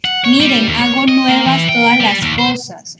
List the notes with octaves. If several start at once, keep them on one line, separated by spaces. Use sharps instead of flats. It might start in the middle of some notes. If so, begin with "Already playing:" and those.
F#5
C#5
G3
D#2
C#5
D#5
A#3
E3
G5
G3
D#2
C5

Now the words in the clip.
miren, hago nuevas todas las cosas.